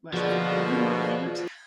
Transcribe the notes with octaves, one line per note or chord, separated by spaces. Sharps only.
B2 D3 F3 A#3 F#4 G#4 D5